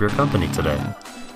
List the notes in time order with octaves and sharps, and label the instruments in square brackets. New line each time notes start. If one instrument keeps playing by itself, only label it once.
[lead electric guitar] G#2 C#3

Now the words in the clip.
your company today.